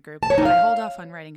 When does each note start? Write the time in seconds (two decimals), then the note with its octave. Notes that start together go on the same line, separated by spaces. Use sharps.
0.23 A5
0.30 C#5
0.38 D#4
0.45 F5